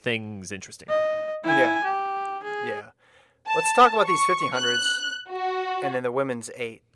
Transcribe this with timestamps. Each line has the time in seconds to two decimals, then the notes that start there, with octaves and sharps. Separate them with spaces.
0.89 D#5
1.44 E4 G#5
1.84 G4
2.44 G#4
3.48 A5
4.08 C#6
4.55 F#6
5.30 F#4